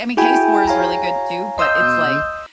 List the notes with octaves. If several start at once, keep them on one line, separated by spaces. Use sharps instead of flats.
E4 F#4 G#4 G5 G#5 B5
C#5 F5 G#5 A#5
D#5 C6 D#6 E6 G6